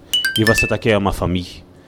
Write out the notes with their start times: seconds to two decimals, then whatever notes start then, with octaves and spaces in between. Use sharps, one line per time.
0.13 F#7
0.25 G6
0.36 G7
0.47 A6
0.58 E7